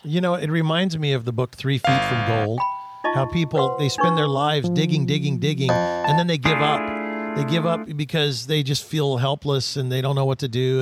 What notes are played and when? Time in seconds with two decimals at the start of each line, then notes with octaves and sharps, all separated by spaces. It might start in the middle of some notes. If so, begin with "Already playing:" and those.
1.84 G1 F5
2.58 G5 B5
3.04 D#4 F4 D#5 A5 C#6
3.55 B4 C5 F#5 C6
3.98 D4 D#4 B4 C#6
4.64 F3
5.69 F2
6.04 A5
6.45 A3 D4 E4 F4 G#4